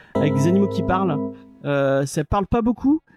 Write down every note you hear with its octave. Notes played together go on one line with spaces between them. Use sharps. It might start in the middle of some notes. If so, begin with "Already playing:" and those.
G#2 G#3 C4 A#4 E5 B5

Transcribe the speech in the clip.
avec des animaux qui parlent. Euh, ça parle pas beaucoup,